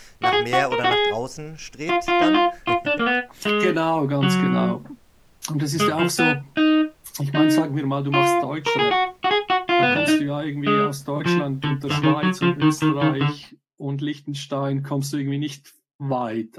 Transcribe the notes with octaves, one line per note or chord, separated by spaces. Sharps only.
F#4
G#4
F#4
A#4
F#4
G#4
F4
F4
D#4
F4
F4
D4
A#3
B3
G#3
F#3
G#3
F3
B3
D#4
D#4
F4
A#4
G#4
F#4
F#4
G#4
F#4
F4
B3
D4
D#4
G#3
F3
D3
D3
D#3
F#3
F3
D#3
D#3
D#3
D3